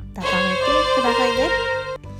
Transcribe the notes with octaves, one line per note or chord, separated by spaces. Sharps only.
C5 C#5
D5
A#4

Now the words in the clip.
高めてくださいね。